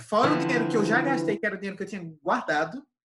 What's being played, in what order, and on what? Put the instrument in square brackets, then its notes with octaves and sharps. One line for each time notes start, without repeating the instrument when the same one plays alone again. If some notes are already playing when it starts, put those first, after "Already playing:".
[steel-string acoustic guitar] D3 E3 F3 C4 E4 B4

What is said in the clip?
Fora o dinheiro que eu já gastei, que era o dinheiro que eu tinha guardado,